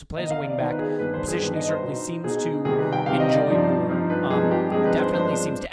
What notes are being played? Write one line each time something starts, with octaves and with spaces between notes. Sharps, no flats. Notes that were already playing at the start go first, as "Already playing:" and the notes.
D#3 B3 D#4 D#5
F5
D5
D#3 B3 D#4 C5
B4
G#4
G2 D#3 B3 B4
C5
G#4
G2 D#3 B3 B4
D#5
C5
B2 B3 D#4
B2 B3 D#4 G#4
C3 D#3 G3 C4 G#4
B4
G5
C3 D#3 G3 C4 F5
D#5
D5
G2 F3 C4 D#4
G2 F3 C4 D#4
B4
G2 F3 G#3 C4 D#4 G#4
G4
G2 F3 G#3 C4 D#4 G#4
B4
C5
G2 F3 G#3 B3 D4 C5